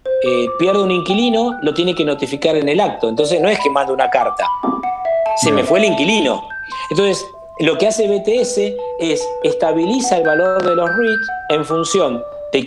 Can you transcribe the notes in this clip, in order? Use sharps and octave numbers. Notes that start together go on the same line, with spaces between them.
C5
D6
D6
D6
D6
G5
G5
F#6
E6
E6
A5
D5
D5
A5
A5
D5
F#5
B5
F#5
F#5
D6
B5
D6
F#5
E5
A5
D6
E5
A5
A5
A5
G6
C6
C6
C6
E5
C6
E5
E5
G5
B4
B4
A5
B4
A5
B4
A5
A5
F#5
G6
E6
E6
G6
G6
F#5
E6
D6
D6
D5
D5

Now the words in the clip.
eh, pierde un inquilino, lo tiene que notificar en el acto. Entonces no es que manda una carta, se me fue el inquilino. Entonces, lo que hace BTS es estabiliza el valor de los REITs en función de